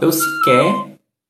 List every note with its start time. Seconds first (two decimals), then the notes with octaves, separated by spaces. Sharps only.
0.20 F6
0.41 E6
0.62 C6